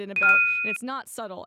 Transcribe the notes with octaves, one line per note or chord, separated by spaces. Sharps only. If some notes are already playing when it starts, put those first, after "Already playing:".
D#7
F6
D#7